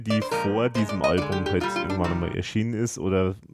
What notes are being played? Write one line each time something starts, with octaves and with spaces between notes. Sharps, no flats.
D5
C5
A#2 F3 G#3 A#4
C3 F3 G#3 C5
D5
D#5
D3 G#3 D5
G4
G4
A#2 G3 F4
F4
D4
C3 D#3 G3 C4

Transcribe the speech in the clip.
die vor diesem Album halt irgendwann einmal erschienen ist oder